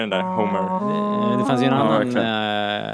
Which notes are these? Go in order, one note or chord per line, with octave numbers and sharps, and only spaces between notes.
F#3
G#3
C#4
B3
A#3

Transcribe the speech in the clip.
den där Homer? Det, det fanns ju en Ja, annan... verkligen.